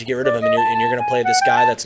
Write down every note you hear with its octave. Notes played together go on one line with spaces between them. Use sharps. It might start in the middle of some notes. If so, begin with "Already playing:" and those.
D5
D#5
A5
A5
G#5
F#5
G5
A5